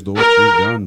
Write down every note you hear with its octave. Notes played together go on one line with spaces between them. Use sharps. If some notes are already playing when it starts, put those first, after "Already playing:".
A#4